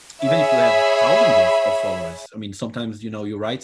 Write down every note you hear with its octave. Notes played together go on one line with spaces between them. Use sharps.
G#4 C#5 E5 B5